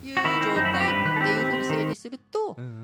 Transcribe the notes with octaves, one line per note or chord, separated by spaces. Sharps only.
F#4
D#3 E4
C4
F#2 D#4
E4
C4 F#4
G4
G2 B4
D#3 B4
A4
C4 G4
C4
C4
D#3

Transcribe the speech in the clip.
いう状態っていうふうに整理すると、うんう